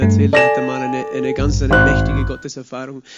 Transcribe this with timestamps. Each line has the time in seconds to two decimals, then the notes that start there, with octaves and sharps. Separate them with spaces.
0.02 G2 A3
0.33 A4 D5 G#5 A#6 E7
1.39 A1 G2
1.71 G#1 C5 F#6